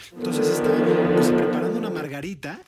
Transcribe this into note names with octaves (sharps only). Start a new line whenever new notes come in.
D3 D#3 F3 B3